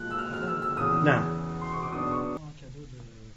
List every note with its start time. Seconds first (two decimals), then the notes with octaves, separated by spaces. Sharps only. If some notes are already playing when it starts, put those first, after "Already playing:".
Already playing: A#2 F3 G#3 F#6
0.11 E6
0.18 F6
0.33 F6
0.47 E6
0.62 E6
0.77 E2 C#3 E3 D#6
1.61 C6
1.72 C#6
1.82 D6
1.92 B2 F#3 B3 D4 D#6
2.11 C#6